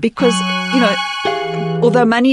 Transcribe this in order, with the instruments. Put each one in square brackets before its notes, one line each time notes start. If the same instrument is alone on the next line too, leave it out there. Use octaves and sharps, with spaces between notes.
[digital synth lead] F#3 [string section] G#5 C#6 F#6
[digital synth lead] E3 [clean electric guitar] G4 G#4 F5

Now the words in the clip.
because, you know, although money